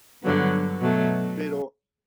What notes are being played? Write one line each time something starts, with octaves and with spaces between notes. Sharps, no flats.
G2 D3 F#3 B3
B2 F#3 A3